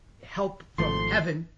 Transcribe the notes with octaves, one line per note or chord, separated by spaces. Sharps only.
G#1 F3 A3 C6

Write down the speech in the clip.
help from heaven